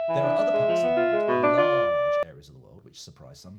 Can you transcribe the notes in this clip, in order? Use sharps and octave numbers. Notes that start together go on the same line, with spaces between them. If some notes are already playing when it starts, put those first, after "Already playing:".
Already playing: E5
E3
D4
D4
G#3
F3
B3
F4
G#3
B2
D4
F4 D5